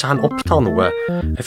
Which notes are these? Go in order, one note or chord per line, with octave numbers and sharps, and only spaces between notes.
A3
C4
F2
A3
A#4
F3
D#2